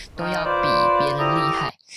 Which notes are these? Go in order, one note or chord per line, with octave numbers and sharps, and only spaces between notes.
D#3
F4 B4 C5 D5
E4 G4 A4 A#5 D#6